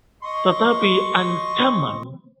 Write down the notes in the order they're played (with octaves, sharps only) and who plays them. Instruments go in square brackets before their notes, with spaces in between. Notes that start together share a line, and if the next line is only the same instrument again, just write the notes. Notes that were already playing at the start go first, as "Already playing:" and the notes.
[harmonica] D#5 C6 C#6